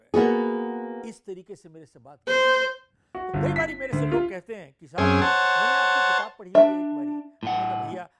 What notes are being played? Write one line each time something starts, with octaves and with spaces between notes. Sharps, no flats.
A#3 B3 F#4 G#4
C5
F#4
G1
B6
D2
F4
F#2 C4 C#4 G#4
C5 C#5 F#5 A5
D4 E5
A2 F#5